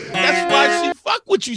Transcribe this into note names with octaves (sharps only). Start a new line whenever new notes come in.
F#3 F4
G#3